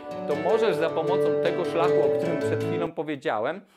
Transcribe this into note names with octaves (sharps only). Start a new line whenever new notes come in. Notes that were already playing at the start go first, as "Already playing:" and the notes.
Already playing: B3 D4 F#4
F#3
B3 E4 A4
G3
D4 F#4
D3
G3 D4
G3
B3 E4 G4
D3
G3 C#4
B2
A3 E4
A2
E3 B3